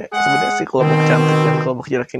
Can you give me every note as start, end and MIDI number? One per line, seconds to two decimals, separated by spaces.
0.12 0.60 56
0.12 0.60 68
0.12 0.60 78
0.80 1.64 47
0.80 1.65 51
0.80 1.64 60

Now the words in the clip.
sebenarnya sih kelompok cantik dan kelompok jelek